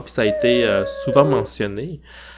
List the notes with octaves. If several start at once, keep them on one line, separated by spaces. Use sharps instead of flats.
D#5
D5
C#5
C5
G4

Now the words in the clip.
Puis ça a été euh, souvent mentionné.